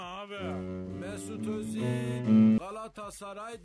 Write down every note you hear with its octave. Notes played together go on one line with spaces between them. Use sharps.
F#2
G2
A2
B2
A2